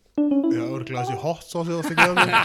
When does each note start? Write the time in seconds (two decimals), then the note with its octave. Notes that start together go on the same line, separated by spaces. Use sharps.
0.18 D4
0.31 C#4
0.44 E4
0.97 F#4
1.07 G4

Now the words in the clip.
Já, örgulega þessi hot sauce